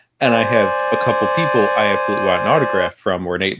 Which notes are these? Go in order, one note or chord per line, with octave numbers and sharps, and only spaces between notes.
C5 D5 G#5